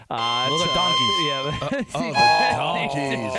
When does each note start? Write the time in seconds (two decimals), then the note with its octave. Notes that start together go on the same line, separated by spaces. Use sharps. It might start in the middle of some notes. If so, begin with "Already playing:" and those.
0.19 C6
2.14 G#5